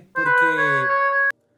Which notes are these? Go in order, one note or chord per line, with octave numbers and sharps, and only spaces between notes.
C5
B4
C#5
C#5